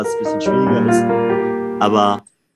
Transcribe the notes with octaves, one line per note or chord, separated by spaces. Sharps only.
A#4
D#4
G3
A#2
F4
A#3
G4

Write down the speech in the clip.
dass es ein bisschen schwieriger ist. Aber